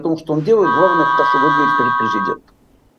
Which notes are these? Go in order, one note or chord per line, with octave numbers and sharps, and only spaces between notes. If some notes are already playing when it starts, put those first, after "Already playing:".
B5 C#6 D#6 G6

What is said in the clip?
том, что он делает. Главное, хорошо выглядеть перед президентом.